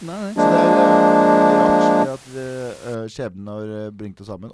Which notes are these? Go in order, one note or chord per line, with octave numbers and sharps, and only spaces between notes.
F3 G#3 A#3 D4